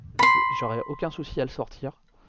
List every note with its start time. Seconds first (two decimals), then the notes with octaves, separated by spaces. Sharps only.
0.19 B5 C6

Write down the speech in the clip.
j'aurais aucun souci à le sortir.